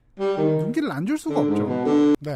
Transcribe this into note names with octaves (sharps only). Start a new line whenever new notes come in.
G3
D#3
D3
G#2
B2
D3